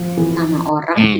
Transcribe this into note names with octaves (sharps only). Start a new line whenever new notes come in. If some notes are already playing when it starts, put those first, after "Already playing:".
Already playing: F3
E3